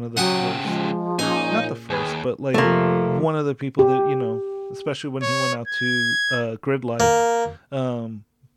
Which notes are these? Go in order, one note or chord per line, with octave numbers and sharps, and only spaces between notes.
C#3 F#3 G4 F#5 G#5 D#6
F3 G#3
A#2 C#4 D#4 G#4 G#5
D#2 G#4 B4
F2 C3 A3 A#3
G4
C#5
G#6
A#3